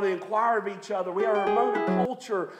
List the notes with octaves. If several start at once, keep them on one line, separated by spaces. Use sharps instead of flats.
G4
G5
G#4
E4
F#3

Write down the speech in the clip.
to inquire of each other. We are among a culture